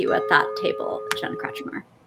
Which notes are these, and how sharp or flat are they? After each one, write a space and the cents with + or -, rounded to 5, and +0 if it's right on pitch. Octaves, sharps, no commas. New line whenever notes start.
G#4 +45 C5 +45 D#6 -25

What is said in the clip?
you at that table, Jen Kretchmer.